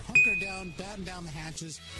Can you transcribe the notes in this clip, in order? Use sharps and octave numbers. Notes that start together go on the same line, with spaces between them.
D#7